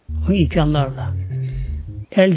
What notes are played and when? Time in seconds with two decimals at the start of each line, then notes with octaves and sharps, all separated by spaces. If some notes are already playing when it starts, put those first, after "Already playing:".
0.09 D#2
0.34 D#2
0.54 F#1
0.76 C3
1.00 F#2
1.30 C3
1.52 F#1
1.67 D2
1.88 G#2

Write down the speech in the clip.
o imkanlarla el